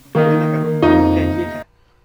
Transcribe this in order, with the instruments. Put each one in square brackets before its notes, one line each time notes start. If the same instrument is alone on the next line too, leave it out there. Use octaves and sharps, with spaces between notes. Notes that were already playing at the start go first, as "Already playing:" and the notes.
[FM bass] D#3 [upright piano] A#3
[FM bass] F2 [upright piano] D#4